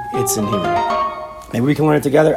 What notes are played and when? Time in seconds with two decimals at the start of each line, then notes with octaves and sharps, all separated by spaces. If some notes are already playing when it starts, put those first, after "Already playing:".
Already playing: G#5
0.14 G4
0.38 C5 D#5
0.53 D#5
0.64 F4 F5
0.76 A#5
0.89 A#4 D#5 C#6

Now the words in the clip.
it's in Hebrew. Maybe we can learn it together.